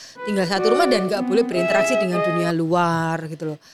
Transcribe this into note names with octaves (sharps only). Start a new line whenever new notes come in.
B4
F#4 D5
B3 C4
G#4 E5
G#4 D#5